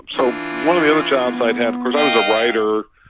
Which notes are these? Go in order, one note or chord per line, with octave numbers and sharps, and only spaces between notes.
E3 D4 F4
B3
A#4 D#5 F5 G5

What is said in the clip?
so one of the other jobs I'd had, of course, I was a writer